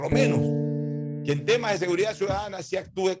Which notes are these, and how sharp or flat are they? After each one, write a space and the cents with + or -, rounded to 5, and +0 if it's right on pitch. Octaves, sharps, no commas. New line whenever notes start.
D3 +0 A#3 +0